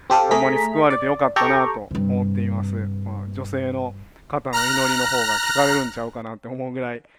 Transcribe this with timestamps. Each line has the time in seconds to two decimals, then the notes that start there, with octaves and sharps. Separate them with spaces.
0.10 C4 G4 A4 F5
0.31 A3 G#4 A#5 B6
0.90 D5
1.36 G4 A4 G5 A#5 C#6
1.91 G2 C3
4.53 A#5 F6 F#6 A#6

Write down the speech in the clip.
ほんまに救われてよかったなと思っています、まあ、女性の方の祈りの方が聞かれるんちゃうかなって思うぐらい